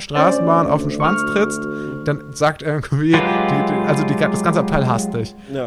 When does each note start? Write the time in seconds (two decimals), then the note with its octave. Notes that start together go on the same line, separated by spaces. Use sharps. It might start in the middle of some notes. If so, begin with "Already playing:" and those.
0.16 D2 C#4 C5 D5
1.00 C#6 F6
3.14 F#3 G#3 F4 G4 B4